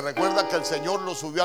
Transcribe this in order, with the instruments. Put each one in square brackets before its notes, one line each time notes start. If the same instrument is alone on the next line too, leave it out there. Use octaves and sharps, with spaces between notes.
[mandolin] D4 G4 B4 [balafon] E4 F5 [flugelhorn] G#4 [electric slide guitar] G5 A#5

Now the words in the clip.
recuerda que el Señor lo subió